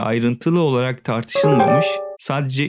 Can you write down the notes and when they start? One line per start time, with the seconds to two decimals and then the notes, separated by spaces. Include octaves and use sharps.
1.35 C#5
1.44 G#4
1.52 G4
1.60 G5
1.68 D5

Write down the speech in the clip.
ayrıntılı olarak tartışılmamış, sadece